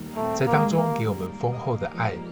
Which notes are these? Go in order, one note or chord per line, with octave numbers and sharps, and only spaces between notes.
A3
A#3
A#3